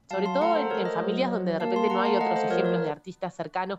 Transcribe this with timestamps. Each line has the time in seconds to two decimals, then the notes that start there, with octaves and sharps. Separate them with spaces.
0.11 F#3 F5 A5
0.26 A5 C6
0.40 A3 F#5 A#5
0.55 A4 C5
0.70 A3 A#4 C#5
0.85 C5 D#5
1.00 F#3
1.60 A#3 F5 A5
1.76 A5 C6
1.90 A#3 F#5 A#5
2.05 F5 A5
2.21 A3 D#5 F#5
2.36 C5 D#5
2.50 F3 A#4 C#5
2.65 A#4 C#5